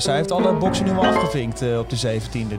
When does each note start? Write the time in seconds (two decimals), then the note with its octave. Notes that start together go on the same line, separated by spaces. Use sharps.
0.05 G3
0.38 G#3 A3 A#4
0.65 A#1 F#2
1.02 A3 C4 F#4 D#5 G6 F#7
1.16 A4 C#5 C6 C7